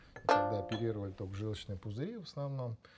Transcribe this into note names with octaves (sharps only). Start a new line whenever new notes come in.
F3 D4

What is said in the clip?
и тогда оперировали только желчные пузыри в основном.